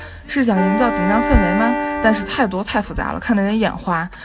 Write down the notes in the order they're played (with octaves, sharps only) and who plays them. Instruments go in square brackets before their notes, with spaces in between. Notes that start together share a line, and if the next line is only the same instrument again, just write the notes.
[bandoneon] D4 G4